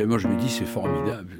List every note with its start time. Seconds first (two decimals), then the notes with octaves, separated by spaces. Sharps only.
0.24 A#2
0.85 C#3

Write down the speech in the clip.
Et moi, je me dis, c'est formidable.